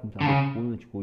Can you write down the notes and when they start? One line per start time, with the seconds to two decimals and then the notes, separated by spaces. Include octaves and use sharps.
0.21 D3
0.26 C#3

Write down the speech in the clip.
computador quântico